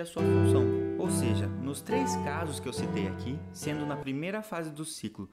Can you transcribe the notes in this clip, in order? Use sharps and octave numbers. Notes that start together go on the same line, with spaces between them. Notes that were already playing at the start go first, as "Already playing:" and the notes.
G2 E3 E4 G4
G2 E3
F#2 D3 F#4 A4
F#2 C#3 E3
D2 D3